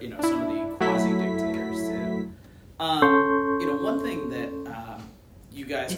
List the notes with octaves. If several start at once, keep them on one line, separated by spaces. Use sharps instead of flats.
D4 E4
F#3 A3 E4 B6
C#4 A4 C6 C#6 G6